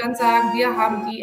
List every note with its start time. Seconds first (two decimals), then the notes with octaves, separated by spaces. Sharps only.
0.19 F4 A#5
0.48 F4
0.63 F4
0.76 F#4 G#5
0.91 G#4